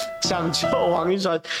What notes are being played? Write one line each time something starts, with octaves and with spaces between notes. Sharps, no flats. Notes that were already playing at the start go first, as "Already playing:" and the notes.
Already playing: E5
E2
E2 E5